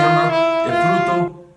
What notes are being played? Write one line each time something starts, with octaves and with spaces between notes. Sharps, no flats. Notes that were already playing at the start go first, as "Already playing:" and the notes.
Already playing: F4
E4
F4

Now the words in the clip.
llama el fruto